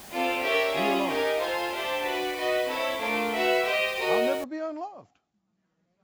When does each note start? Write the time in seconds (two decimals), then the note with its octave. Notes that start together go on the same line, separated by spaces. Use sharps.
0.11 C4 F4 A4 D5
0.42 D4 G4 A#4 C#5 E5
0.74 C#4 F4 G#4
1.07 D#4 G4 A#4 D#5 G#5
1.38 F4 A4 C5 F5 G#5
1.70 D4 G4 C5 E5 A5
2.02 F#4 B4 D5
2.35 F#4 B4 D#5
2.67 C4 E4 A4 C#5
2.98 A3 D4 F4 A#4
3.31 F#4 B4 E5
3.63 G4 C5 D#5
3.95 F#4 A#4 D#5